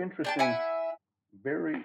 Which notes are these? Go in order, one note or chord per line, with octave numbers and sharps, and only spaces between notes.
D4 G5 A5
E4 E5 F#5 G#5